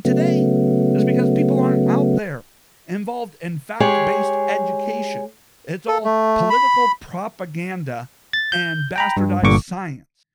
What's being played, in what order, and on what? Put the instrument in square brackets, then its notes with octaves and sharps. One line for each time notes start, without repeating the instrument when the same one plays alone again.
[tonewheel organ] C#3 F#3 A3 B3
[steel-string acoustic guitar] G#3 G4 G#4 C#5
[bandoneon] A4
A3
B5
[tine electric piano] A6
G6
G5 A#5 B5
G2
G1 G2 A#2 D3 C#6 D6